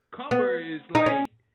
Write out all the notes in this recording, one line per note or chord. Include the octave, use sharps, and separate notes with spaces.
B3
D#4
C#4